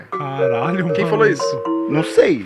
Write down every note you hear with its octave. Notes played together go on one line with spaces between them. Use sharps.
F#4 D6
A#4 C#5
F4 D6
A#4 C#5
F4 C#6
A#4 C#5 C6
E4 C6
A4 C5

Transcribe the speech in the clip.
Caralho, mano. Quem falou isso? Não sei.